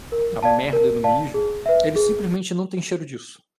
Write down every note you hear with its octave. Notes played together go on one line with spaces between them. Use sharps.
A#4
D5 F5 A5
A#4
D5 F5 A5
G#4
B4 E5
G#4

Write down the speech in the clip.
da merda e do mijo, ele simplesmente não tem cheiro disso.